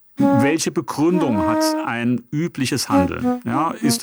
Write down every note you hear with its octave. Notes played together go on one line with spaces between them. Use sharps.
C#4
D#4
C#4
D#4
C#4
B3
D#4
A#3